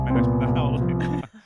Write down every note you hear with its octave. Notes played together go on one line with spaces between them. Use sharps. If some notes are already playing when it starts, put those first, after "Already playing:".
Already playing: C2
C4
A#2 B3
C2
F3